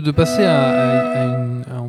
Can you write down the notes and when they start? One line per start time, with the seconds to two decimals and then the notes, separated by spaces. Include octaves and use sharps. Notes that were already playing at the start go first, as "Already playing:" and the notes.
0.18 B3 E5